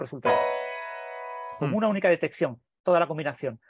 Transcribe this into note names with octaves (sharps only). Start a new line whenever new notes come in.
B4 C#5 D#5 E5 F#5 A#5